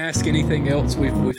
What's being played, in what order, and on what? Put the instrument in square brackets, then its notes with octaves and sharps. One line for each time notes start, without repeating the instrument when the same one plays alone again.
[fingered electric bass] F#2 [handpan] A#2
[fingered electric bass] D#2 C3
C2 B2
[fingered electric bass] B1 G2 [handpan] D#4
[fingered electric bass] D3 G#3